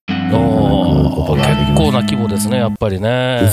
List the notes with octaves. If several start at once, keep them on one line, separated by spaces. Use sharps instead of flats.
G2 D3 F3 C4 F#5
G#2 A3 A4